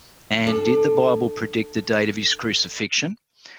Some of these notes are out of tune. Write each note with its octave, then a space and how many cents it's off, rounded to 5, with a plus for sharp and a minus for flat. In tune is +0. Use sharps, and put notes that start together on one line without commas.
D4 +30 A4 +0